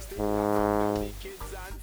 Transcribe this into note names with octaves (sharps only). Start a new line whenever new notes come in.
G#2